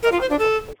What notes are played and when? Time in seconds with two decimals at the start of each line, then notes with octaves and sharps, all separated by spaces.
0.03 A#4
0.12 F4
0.21 C5
0.30 D4
0.39 A4